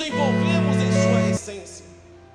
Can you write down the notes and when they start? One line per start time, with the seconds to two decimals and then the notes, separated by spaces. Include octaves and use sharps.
0.11 A2 F#3 A3 B4
0.95 C#5